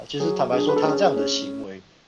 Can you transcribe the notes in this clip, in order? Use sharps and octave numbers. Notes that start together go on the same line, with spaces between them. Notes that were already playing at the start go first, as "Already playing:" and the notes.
F#3 G#4
D4 G#4
B4
A4
C#4 G#4
C#4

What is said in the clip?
其实坦白说，他这样的行为，